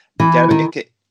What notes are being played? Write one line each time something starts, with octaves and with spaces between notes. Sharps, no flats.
E3
D#3